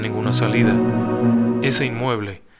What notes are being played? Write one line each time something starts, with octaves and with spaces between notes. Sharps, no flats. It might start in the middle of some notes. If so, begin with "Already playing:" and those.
Already playing: F#3 B3 D#4 F#4
B2
A#2
A2
A#2